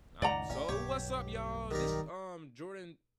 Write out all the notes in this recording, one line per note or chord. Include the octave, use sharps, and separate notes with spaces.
C#2 F#2 D#3 D5 F#5 A#5
A1 C#4
B1 G2 B2 G4 C#5
D#3 G3 A#4